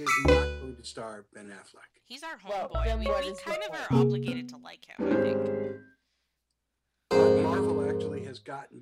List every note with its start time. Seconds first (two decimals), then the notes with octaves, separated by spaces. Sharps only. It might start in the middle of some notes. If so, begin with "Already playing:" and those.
0.07 D6 E6 B6 C#7 D#7
0.25 D2 B4
2.74 A#1 E5
3.06 C#5 C#6
3.51 D#5
3.91 C3 A#3 G#4
4.28 B3
4.98 E2 G3 B3 C#4 D4
5.11 G#1 G3 G#3 C#4 C5 G6
7.11 F2 G#2 C4 G#4 A#4 C5